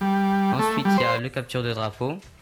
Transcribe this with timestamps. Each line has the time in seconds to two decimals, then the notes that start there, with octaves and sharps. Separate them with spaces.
0.01 G3
0.59 A3
0.85 G3
0.98 C5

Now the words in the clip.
Ensuite, il y a le capture de drapeau,